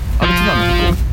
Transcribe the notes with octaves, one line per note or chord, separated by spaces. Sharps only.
F3 F4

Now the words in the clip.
アルチザンの服を